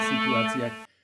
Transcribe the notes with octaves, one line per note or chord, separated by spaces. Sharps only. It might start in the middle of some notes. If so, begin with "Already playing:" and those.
Already playing: A3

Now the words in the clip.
sytuacjach